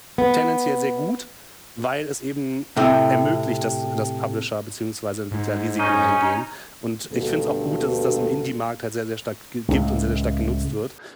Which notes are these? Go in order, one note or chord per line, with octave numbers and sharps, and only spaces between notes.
B3
A2 C3
G#2
C#4 D#4
D2 G2 B2 A#3 F#4 A4
C#2 A2